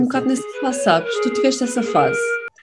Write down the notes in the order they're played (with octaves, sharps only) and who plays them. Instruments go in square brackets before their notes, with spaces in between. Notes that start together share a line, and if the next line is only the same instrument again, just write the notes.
[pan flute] G#4
G#4
B4
C#5
A#4
B4
A#4
G#4
B4
A#4
G#4
A#4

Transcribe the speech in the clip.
um bocado nessa fase, sabes? Tu tiveste essa fase de